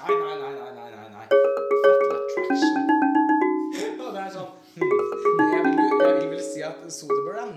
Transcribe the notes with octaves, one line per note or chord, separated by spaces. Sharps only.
G#4
G#4 C#5
A#4
A#4
G#4
G#4 C#5
G#4
A#4
F#4
C#4
D#4
C#4
D#4
C#4
D#4
D#4
F#4
F#4
G#4
A#4
A#4
G#4
D#4
F#4
C#4
D#4
G#4
C#5
A#4
G#4